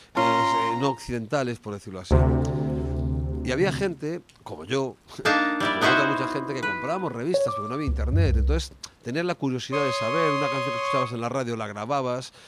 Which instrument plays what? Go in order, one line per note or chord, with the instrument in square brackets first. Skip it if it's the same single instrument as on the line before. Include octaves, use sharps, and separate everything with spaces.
[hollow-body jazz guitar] C#4 F4 [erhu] A#5 [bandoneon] C6
[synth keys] D2 C3
[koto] A#3 D4 D#4 F5 A5 A#5
G3 E4 D5
B3 D#4 E4 F#4 C5 C#5
B4
[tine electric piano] C#5
D6
C#2
F#2
C2
[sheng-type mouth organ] C#5 C6 C#6 D#6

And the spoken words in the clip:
eh, eh, no occidentales, por decirlo así. Y había gente, como yo, y como otra mucha gente, que comprábamos revistas porque no había internet. Entonces, tener la curiosidad de saber, una canción que escuchabas en la radio la grababas